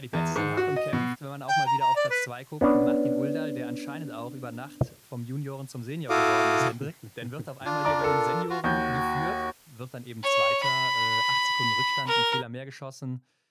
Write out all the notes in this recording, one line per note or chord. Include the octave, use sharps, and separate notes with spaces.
E2
G#2
F#4
D#5
B2
G5
A#5
A#5
D5
B4
B3 C#4 D4
E4 F#4 A4 F5 D6 D#6
D4 F4
D5 A#5 D6
A4 A#4
F4 F#4
D#2 F#4 G6
C#5
B5
A#4